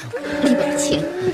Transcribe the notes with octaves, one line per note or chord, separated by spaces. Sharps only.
F#3 C#4 D4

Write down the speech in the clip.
里边请，